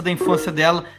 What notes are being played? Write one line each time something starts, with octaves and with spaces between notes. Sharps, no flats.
F#4
D#4
A#4